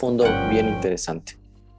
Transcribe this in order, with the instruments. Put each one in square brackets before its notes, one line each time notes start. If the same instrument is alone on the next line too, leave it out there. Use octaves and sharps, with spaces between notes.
[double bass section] G1 F3 C#4 [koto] A#2 F#5 [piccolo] G5